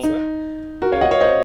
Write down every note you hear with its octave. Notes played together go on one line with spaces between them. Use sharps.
D#4
F#4 A#4
C#5 F5
D#5 F#5
C#5 F5
C5 D#5